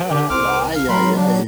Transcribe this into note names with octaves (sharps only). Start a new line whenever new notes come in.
D3 G4
C2 C4 D6 F6
F5
F#3 A#4 B5 C6
F#3 D4